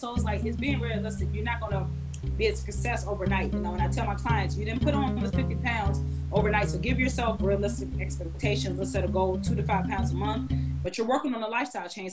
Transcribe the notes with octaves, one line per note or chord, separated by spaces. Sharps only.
D#2 C#3 G3
A#3
A#3
D#2 C#3 G#3
G3
D#2 C#3
D#2 C#3 F3
C2 C3
C2 C3
C2 C3 G3
G#3
C2 C3
D#2 C#3
C4
D#2 C#3 A#3
G#3
G#3
G3
D#2 C#3 F3
D#2 C#3
C#2 C#3 F3
D#3
C#2 C#3 F3
G3
F3
G3
C#2 C#3 G#3
G#3
A#3
C4
C#2 C#3
D#2 C#3 C#4
C4
C#4
C4
D#2 C#3
G#3
G3
D#2 C#3 F3
D#3
F3
C4
D#2 C#3 A#3
C4
C#4
C4
D#2 C#3 C4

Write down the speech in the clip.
So it's like, it's being realistic. You're not going to be a success overnight, you know, and I tell my clients, you didn't put on the 50 pounds overnight. So give yourself realistic expectations. Let's set a goal, two to five pounds a month, but you're working on a lifestyle change.